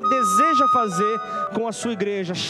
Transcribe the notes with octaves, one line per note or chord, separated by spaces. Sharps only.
D#6